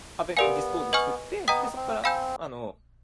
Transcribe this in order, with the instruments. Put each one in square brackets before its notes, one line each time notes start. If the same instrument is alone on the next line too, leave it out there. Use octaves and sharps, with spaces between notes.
[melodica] B3 [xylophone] G4 A#4 D5 F5 G#5
[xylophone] B4 D#5 G#5 C#6 F6
[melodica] B3 [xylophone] D#5 G5 A#5 D#6
[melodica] C4
[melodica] C4 [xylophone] F5 G#5 B5 E6 G6